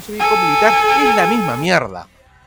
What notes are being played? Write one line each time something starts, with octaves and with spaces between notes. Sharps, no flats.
A4 G#5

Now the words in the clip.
cívico militar, es la misma mierda.